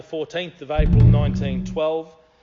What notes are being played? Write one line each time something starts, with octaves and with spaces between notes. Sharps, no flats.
D3
F3
A#2
F2
F#3